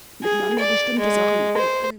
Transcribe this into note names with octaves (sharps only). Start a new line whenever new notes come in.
G#4
D5
G#3
C5